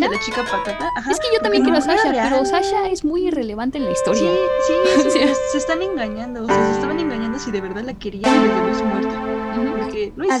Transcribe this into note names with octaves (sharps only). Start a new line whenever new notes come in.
A3 C#6
B4 C5 F#5 A5
E4 A#4 B4 C#5
D#4 E4
B5
D#5
G5
G4
D#4
C5 D5
G2 D3 G4 B5
A3 C4 A4